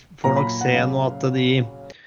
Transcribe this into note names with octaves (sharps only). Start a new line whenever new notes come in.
A#2 F#3 A#5
B5
F#5
C#3 F#3 F5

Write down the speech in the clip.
får nok se nå at de